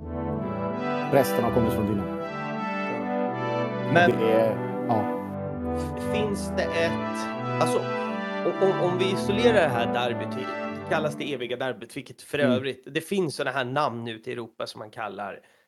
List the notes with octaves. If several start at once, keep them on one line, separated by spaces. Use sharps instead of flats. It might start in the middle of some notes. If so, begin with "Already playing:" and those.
Already playing: E2 D3 A3
A2 E3 G3 E4
D3 B3 G4 B4 E5
G3 E4 G4 B4 D5
E2 B2 G3 E4 B4
E3 G3 E4
D3 A3 G4 E5
G3 D4 A4 E5
G3 B3 D4
B2 A3 E4 A4 D5
B2 G3 D4 B4
E3 G3 B3 E4
B2 G3 D4
E3 B3 D4
G2 D3 G3
E2 D3 B3
G2 D3 B3 D4
E2 E3 G3
A2 A3 D4 B4 D5
A3 E4 G4 E5
B2 B3 E4 B4 E5
A3 G4 B4 E5
G3 D4 G4 D5
D3 A3 E4 G4 D5
B2 A3 E4
E2 B2 B3 D4 A4
A2 E3 G3 B3
A2 A3 D4
A3 D4 G4 E5
G2 D3 A3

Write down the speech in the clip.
Mm. Resten har kommit från Dinamo. Ja. Men Det är, ja. finns det ett... Alltså, om, om- vi isolerar det här derbyt, det kallas det eviga derbyt, vilket för Mm. övrigt, det finns sådana här namn ute i Europa som man kallar